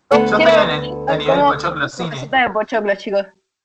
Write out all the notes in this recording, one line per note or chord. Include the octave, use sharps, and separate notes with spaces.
D2 B3 A4 B4 F5 F#5